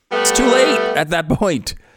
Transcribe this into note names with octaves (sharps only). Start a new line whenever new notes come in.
G3 A3 B3